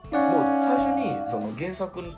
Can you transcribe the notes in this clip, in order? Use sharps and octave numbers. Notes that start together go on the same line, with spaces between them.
C#4 D#4 D5 F5 F#5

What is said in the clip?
もう最初に、その原作